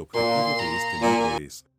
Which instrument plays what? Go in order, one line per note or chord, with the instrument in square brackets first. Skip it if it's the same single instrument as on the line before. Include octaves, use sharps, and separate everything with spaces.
[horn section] A#2 [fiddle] C6
[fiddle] A#5
[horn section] A#2 [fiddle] G#5